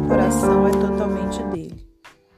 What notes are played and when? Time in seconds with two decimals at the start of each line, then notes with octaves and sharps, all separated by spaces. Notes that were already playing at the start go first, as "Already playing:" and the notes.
Already playing: D2
0.10 A#3 C5
0.43 G3